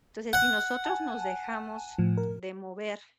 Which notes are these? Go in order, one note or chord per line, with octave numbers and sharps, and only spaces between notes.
F#5
G#5 A5
A2 F3
A#4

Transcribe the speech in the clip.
Entonces, si nosotros nos dejamos de mover